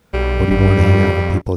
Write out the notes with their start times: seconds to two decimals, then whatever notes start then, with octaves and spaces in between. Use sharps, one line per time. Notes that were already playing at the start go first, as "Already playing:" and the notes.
0.13 B1 G3
0.51 G#1 G2 G3
0.79 F2